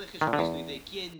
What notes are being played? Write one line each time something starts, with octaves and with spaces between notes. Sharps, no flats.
D#3
A#2
D3
E2